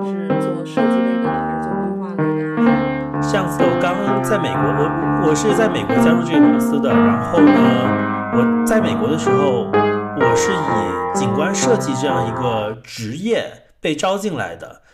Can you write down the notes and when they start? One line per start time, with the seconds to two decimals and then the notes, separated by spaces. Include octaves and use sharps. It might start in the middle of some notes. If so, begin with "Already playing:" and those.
Already playing: G3
0.30 D#3 C4
0.77 A#3 C4
1.25 D#2
1.71 G3
2.18 D#3
2.57 A#3
2.66 D2 C4
3.14 D2
3.60 F3 C4
4.07 C3
4.54 D2
5.02 D2
5.49 F3 C4
5.89 C4
5.96 C3 A#3
6.34 D4
6.43 A#3 C4
6.90 G#1 A#3
7.37 G3 D4
7.47 C4
7.55 A#3
7.65 C4
7.85 G#2
8.33 A#3
8.79 G#1
9.26 G3 G4
9.73 G#2 G#4
10.20 F2 A#4
10.68 F2
11.14 G3
11.62 C3
12.09 F2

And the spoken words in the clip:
是做设计类的呢，还是做规划类的，还是这样子的？我刚刚在美国，我我我是在美国加入这个公司的。然后呢，我在美国的时候，我是以景观设计这样一个职业被招进来的。